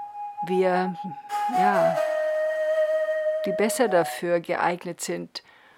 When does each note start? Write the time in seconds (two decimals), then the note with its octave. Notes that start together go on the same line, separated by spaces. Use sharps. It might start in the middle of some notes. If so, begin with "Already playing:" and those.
Already playing: G#5
1.31 G#5
1.52 F#5
1.73 E5
1.95 D#5
3.86 F#5